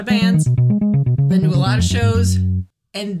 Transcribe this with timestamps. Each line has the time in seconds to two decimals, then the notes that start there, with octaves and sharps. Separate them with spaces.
0.10 G#3
0.22 F#3
0.34 D#3
0.46 B2
0.58 B2
0.70 G#3
0.81 G#3
0.94 C#3
1.06 B2
1.18 C#3
1.30 F#3
1.42 D#3
1.54 C#3
1.66 B2
1.78 F2
1.90 F#2
2.02 G#2
2.15 F#2